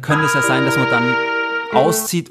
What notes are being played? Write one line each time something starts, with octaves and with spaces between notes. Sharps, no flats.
A#4 B5 D#6 F6 G#6
E4 G4 D5
A3 G5